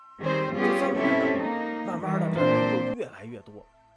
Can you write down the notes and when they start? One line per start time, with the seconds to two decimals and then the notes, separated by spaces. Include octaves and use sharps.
0.21 D#3 G3 C4 G4 G#4 C5
0.55 G3 B3 C#4 F4 G4 G#4
0.96 C4 C#4 E4 G4 A4
1.38 A#3 D#4
2.02 D#3 E3 G3
2.36 A#2 C4 D4 C5